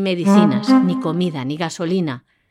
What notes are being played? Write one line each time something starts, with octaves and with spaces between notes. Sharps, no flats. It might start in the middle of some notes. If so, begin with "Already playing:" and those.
G3
G#3
C4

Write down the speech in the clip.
medicinas, ni comida, ni gasolina,